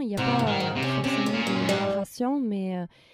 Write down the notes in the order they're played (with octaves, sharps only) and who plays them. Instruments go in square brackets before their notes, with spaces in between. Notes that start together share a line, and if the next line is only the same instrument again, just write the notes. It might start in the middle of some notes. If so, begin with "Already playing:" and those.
[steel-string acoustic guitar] G#2 [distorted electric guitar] C3
[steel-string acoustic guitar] G#2
[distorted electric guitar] D#3
[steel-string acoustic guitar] G#2
[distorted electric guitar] C3
[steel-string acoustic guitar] C#4
[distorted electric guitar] C3 [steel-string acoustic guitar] C#4
[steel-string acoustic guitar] C#4
[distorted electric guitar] A#2
[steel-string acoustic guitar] C#4
[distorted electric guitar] A#2
G#2
[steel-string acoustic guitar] G3